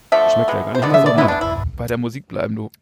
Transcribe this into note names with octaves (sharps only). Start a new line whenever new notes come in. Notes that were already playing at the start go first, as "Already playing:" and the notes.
D3 F3 A3 E5
D3 G#3 B3
C5
D3 G#3 B3 D5
E5
D5
E3 G#3 B3 E4
D4
E4